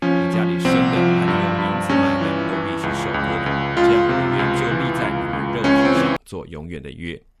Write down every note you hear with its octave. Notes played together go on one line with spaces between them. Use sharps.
F3 C#4
F3
C2 C4
F3
G2
G2
G2 C#4
E3
E3
C#2
C#2
C#2
C#2 F4
C3
C#2
E3
C#2
C#2
C#2 C#4
C4
E3